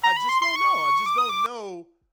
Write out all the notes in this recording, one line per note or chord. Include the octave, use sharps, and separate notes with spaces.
A#5
B5
C6
C6
C#6
D6
D#6
D6